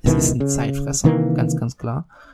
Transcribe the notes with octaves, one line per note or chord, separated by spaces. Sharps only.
C#2 B2 D#3 E3
C#3
C3 D#3 E3 A#3